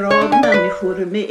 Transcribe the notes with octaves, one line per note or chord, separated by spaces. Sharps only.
C#5
D4
G#5
D5
B4